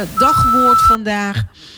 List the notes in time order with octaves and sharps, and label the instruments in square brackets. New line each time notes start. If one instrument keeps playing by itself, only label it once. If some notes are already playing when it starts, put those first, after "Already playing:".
[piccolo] E6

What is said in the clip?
dagwoord vandaag.